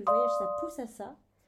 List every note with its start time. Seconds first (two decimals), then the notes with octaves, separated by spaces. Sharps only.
0.07 D5 F5 C6 D#6